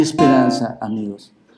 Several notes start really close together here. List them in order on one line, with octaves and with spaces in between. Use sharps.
F4 C4 D4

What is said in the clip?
esperanza, amigos.